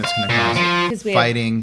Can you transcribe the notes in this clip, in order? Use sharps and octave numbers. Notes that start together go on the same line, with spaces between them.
F5
A#2
F3